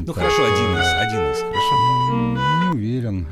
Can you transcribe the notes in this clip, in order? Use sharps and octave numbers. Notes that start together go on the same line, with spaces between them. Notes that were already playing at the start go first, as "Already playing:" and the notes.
G#4 C#6
F#5
A4
B5
A#3
B4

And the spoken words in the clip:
Ну, так. хорошо, один из, один из, хорошо? Не уверен.